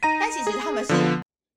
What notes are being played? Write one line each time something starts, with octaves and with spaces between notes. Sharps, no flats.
D#4 A#5 A#6 D#7
G#4
D3 F3 B3